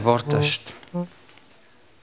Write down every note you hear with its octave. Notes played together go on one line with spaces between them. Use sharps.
D3
F3